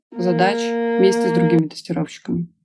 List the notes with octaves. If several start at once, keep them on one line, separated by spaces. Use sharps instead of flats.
A#3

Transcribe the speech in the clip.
задач вместе с другими тестировщиками.